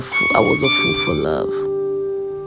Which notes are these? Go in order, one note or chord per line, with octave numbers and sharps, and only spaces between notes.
C#6
D6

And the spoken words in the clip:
fool, I was a fool for love.